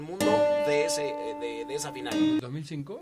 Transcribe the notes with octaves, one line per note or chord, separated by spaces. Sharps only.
D4
D#4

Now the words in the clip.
mundo de ese eh, de, de esa final. ¿Del 2005?